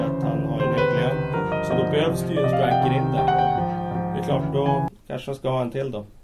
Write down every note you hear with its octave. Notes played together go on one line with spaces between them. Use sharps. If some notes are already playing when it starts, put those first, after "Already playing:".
Already playing: D2 C#3 E3 C5
D2 C#3 E3
C#2 C3 D#3 C5
B4
C#2 C3 D#3
G2 D3 F3 A#4
D#5
G2 D3 F3 D#5
C2 C3 F3
D5
C2 C3 F3 D#5
F5
F#5
G5
C2 C3 D#3
C2 C3 D#3 G5
F#5
G5
G#2 F3
G#2 F3
D2 C#3 E3
C#3 E3 G#5